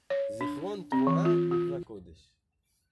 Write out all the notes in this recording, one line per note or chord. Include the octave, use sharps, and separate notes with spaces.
C#5
D4
C4
E3
F4
F4